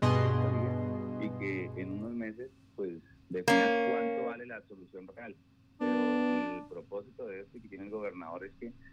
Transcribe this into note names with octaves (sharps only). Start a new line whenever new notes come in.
G2 B2 G#4 D#5 C6
A#3 C#4
B3 D4